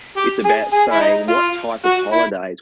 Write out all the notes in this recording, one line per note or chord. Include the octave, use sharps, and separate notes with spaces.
G4
G#4
G#4
E4
D#4
F4
F#4
E4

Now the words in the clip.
It's about saying what type of holidays,